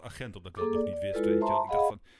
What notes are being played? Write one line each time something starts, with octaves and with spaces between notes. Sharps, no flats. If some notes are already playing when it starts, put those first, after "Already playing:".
A#3 G#4 A4 D6
D5
D5
G#3 E4 F4 A4 B4
C5 E5 A5 A#5 C6
G#4 D#5 F5 F#5 B5